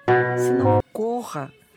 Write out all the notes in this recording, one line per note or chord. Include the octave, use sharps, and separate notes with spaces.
B2
G#2